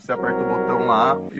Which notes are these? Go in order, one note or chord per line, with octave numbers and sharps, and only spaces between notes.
C2 C3 F#3 A#4
F#2 D#3 A#3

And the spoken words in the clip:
Você aperta o botão lá e